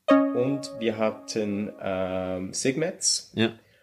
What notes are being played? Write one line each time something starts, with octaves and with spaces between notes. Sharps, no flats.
C#4 C#5 D#5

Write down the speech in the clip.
und wir hatten ähm, Sigmets Ja.